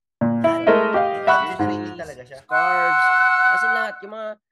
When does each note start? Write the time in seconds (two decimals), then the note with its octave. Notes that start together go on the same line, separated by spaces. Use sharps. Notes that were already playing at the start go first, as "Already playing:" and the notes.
0.21 A#2
0.44 E4
0.67 G#3 A3 A#4 D#5 E5
0.94 G4 D#5 F5
1.27 E5 F#5 B5 C#6 F#6
1.59 G#2
2.51 F#5 C6 E6 F#6